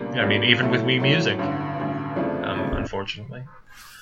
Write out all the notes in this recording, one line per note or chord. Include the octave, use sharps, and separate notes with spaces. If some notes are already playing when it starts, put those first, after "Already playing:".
Already playing: C#2 B2 G3 A#3 D4
C#2 B2 G3 A#3 D4
A2 F#3 A3
A2 F#3 A3
A1 G2 D3
A1 G2 D3
F2 C#3 F3 A3 D4
F2 C#3 F3 A3 D4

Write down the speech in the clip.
I mean, even with Wii Music, um, unfortunately.